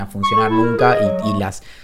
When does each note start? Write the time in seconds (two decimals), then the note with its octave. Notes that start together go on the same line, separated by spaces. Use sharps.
0.23 C#6
0.37 A4
0.50 E4
0.63 A#4
0.78 G#4
0.92 D#5
1.05 F#3
1.22 A3